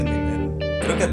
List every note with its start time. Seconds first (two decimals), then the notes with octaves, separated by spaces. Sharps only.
0.06 D4
0.61 D5
0.81 D#3 G3 G#3 A#3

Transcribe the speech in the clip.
el dinero. Creo que a